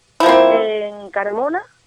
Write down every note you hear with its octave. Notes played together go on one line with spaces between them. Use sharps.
F3 A#3 C4 E4